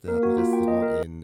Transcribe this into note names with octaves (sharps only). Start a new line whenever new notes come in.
A#3 A#4
F#4
F4
G5
D#5
A#4